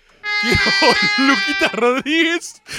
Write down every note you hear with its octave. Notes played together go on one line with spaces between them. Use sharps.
G#4
G4
G#4
G4